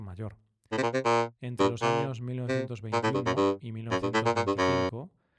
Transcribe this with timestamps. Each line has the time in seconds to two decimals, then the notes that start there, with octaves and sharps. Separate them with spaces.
0.72 A2
0.78 C3
0.83 A#2
0.94 C3
1.05 A#2
1.60 G2
1.82 A#2
2.49 C3
2.93 A#2
3.03 A2
3.14 G2
3.26 F#2
3.37 G2
3.91 F#2
4.03 G2
4.14 A2
4.25 A#2
4.36 A#2
4.47 G2
4.58 F#2